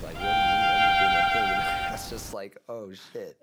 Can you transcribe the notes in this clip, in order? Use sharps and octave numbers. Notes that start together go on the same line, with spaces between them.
F5 G5